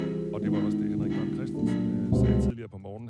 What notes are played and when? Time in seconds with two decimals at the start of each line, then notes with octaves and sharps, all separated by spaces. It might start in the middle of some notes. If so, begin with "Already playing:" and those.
Already playing: E3 G3 C4 F4 G#4
0.42 D#3 G#3 B3 E4
0.98 D2 D3 G3 B3 E4
1.54 A#2 F#3 A3 D4
2.12 C#2 B2 G3 C4 F4